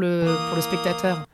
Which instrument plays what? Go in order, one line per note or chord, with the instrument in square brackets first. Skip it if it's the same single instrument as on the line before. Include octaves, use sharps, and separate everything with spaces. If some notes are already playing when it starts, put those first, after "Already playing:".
[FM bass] E3 [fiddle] A#3 D#6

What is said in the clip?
le, pour le spectateur.